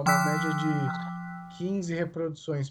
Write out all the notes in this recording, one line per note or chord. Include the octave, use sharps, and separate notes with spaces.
F3 G5 D6 E6 F#6 B6